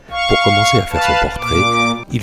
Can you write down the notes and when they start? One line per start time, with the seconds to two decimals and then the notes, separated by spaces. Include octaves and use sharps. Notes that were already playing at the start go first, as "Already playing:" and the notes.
0.11 F5 C#6
0.90 B4 F5 A5
1.39 A#2 D6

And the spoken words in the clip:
Pour commencer à faire son portrait, il